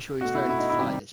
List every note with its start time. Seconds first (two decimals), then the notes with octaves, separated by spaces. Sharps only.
0.21 B2 A3 F#4
0.35 E4
0.49 E4
0.59 D#4
0.70 E4
0.79 C3 D#3 G3 G4